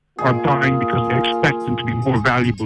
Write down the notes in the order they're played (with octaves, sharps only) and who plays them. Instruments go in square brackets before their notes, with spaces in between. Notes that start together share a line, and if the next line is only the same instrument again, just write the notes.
[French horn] A#3 [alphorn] F4 [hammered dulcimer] G#4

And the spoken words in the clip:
are buying because they expect them to be more valuable